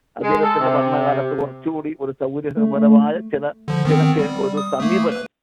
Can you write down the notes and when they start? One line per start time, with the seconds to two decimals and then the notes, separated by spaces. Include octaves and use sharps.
0.23 G#3
0.43 A4
0.59 C3
2.56 A3
3.68 D3 F3
3.85 D#3 B3 C4
4.19 G3
4.57 D#6
4.80 A3 A#3
5.12 B4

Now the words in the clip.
അദ്ദേഹത്തിന്റെ ഭരണകാലത്ത് കുറച്ചുകൂടി ഒരു സൗകര്യപരമായ ചില ചിലക്ക് ഒരു സമീപനം